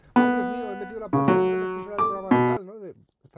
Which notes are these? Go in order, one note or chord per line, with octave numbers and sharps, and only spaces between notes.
B3
C#3
F#3
D6
B2